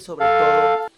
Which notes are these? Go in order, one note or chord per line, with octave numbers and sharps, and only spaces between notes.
A4 F5